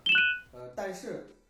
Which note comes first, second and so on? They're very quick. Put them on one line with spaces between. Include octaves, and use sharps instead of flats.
G7 E7 F#7 F#6 D#7